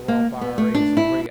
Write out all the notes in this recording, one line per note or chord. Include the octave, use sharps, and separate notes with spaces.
A#3
B3
A3
D4
E4